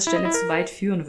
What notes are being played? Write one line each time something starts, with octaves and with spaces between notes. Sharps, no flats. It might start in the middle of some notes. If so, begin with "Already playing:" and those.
E4
D#5
E4
A#4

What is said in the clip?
Stelle zu weit führen